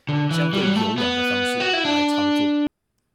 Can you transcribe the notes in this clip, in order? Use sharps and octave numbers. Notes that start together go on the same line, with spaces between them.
D3
E3
G3
F#3
G3
A3
B3
F#4
E4
D4